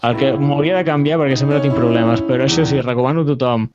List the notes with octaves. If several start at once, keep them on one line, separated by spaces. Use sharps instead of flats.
C#2 B2 E4
D#4
C#4
E4
E4
E2 D#3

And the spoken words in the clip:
El que m'hauria de canviar perquè sempre tinc problemes, però això sí, recomano a tothom.